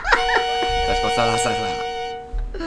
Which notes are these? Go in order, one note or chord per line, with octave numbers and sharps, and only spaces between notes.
A#4 F#5